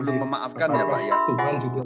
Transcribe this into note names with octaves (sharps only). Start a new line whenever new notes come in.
D4 G#4 E5
D4 G4 G#4 A#4 E5 B5
F4 E5
E5 B5 C6 E6
F4 G#4 C5 D#5 F#5 G#5